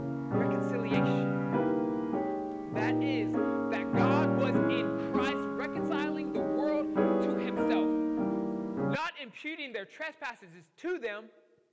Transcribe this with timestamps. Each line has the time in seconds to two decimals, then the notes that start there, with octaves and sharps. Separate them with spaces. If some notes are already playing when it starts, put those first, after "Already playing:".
Already playing: C#3 E3 A#3
0.31 B2 G3 C#4 G#4
0.91 C#3 G3 B3
1.52 D#3 A#3 E4 G4 B4
2.13 G#3 D#4 G4 C#5
2.72 A#2 A#3 D#4 G4 B4
3.34 A#3 C#4 G#4
3.93 A#2 G3 A#3 C#4
4.54 E3 G#3 C#4 G#4
5.15 G#3 C#4 G#4 C#5
5.75 D#3 G3 C#4 G4
6.36 G#3 D#4 G4 C#5
6.95 G3 B3 E4 G#4 C#5
7.56 A#3 D#4 A#4
8.17 E3 G3 A#3
8.77 C#3 G3 C#4 G#4